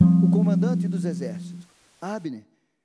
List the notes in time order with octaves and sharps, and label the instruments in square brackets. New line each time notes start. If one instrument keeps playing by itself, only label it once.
[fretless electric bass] F3 G3 C4